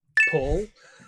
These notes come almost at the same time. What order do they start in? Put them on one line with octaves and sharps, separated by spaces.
A6 E7 C#7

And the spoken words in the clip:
pull,